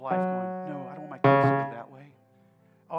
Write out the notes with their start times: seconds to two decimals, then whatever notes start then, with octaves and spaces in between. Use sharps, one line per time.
0.11 F#3
1.24 C#3
1.44 C#3